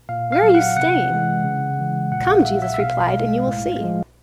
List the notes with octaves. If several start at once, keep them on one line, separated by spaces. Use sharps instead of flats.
A#2 F5
F5
F#3
F#5
C3 F#5
E3 G#3
C#3
E3 G#3
A#2 F#5
F5
F#3 E5
E5
E5
B2 F5
G#3
A2
F3 G#3